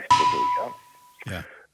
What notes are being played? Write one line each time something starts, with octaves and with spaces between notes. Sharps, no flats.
B5